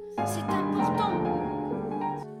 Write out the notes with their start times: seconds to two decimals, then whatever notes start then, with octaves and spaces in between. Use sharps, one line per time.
0.18 G#1 F5 G#5
0.48 G2 D#3 G3 G#5 C6
0.79 F1 G5 A#5
0.95 G5 A#5
1.09 D#2 D3 F3 G5 A#5
1.25 F5 G#5
1.41 D2
1.70 D3 G3 A#3
1.91 G#5
2.01 G5 A#5